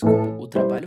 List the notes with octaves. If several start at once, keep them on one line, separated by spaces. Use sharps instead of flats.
A2 E3 A3 E4 A4
G3 E4 C5